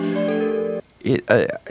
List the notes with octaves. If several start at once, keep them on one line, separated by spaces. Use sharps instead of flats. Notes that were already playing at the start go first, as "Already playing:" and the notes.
Already playing: F3 A3 D4 G4
D5
A4
A#4